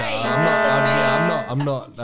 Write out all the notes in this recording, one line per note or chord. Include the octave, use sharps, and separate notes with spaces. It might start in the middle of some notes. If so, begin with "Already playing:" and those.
G#3 A3